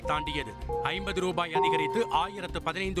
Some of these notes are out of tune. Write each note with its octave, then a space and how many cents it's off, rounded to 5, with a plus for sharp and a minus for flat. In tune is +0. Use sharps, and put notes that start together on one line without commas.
C5 +0 A#5 +0
A#4 +30 G#5 +0
G4 +0 F#5 +40 A#5 -30